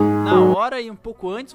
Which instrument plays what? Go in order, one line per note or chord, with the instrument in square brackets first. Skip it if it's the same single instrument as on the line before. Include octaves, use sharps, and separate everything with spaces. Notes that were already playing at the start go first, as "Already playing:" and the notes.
Already playing: [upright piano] G#2 G#4
F#3